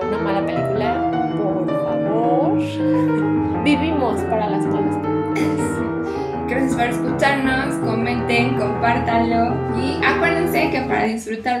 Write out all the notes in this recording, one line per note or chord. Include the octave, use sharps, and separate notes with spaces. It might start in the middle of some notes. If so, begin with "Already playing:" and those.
E2 A4
A#4
E3
D5
E2 D#5
F5
C3 E5
E2
F5
E3
F5
D#2 F#5
E3
D#2
C#3 D5
D#2
E3
D#3 C#5
G#2
G#2
D#3 C5
D#3 B4
A#4
G#2
G#4
F2
F3
F2
D3 G4
F2
F#4
F3
D#3 G4
G2
G#4
G2
D#3 A4
D#3
A4
G2
E2 A#4
E3
A#4
E2
G4
C#3 G#4
E2
E3
C#2
E3
C#2
C#3
C#2
E3
B2 G4
E2
G4
E2
B2 G4
B2
G#4
E2
F2
E3
F2
C3 G4
F2
F#4
E3
G#4
E2 G4
E3
E2
C#3 G#4
E2
G#4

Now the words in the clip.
una mala película, por favor, vivimos para las malas películas. Gracias por escucharnos, comenten, compártanlo y acuérdense que para disfrutar